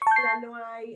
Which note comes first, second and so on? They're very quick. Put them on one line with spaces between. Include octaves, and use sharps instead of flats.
C#6 A5 G6 C7